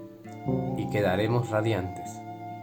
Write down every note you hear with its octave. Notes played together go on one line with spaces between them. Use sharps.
D2 C3 F#3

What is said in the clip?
y quedaremos radiantes,